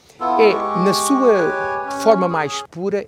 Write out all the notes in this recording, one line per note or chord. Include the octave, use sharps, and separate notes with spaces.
B3 E4 F4 A4
G#3 G4 C#6
G4 B4 C#5 G#5
C#4
G#4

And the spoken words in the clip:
é, na sua forma mais pura,